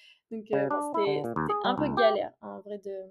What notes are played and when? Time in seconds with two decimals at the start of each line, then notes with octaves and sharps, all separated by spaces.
0.53 C#3
0.71 D4
0.94 E4
1.07 D3
1.24 A#2
1.36 D#2
1.50 G#4
1.65 G3
1.78 C#2
1.97 G4